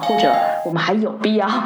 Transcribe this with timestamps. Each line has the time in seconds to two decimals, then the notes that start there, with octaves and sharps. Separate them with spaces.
0.03 F5 G#5
0.18 F5 G#5
0.33 D#5 G5